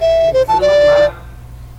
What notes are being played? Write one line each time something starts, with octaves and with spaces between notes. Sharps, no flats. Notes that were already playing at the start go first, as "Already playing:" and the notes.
E5
C5
A5
D5